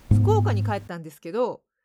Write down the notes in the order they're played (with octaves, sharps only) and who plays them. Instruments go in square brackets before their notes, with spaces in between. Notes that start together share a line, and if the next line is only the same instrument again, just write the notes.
[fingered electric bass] G#2 B3